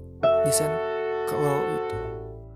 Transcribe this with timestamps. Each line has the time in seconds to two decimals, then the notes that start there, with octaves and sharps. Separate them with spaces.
0.23 F#4 A4 E5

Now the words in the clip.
desain ke lo gitu.